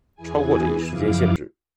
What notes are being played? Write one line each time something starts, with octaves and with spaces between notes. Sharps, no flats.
E2 E3 E4 G#4 G#5
F#2 C#3 F3 E4 F5 D6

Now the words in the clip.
超过这一时间限制，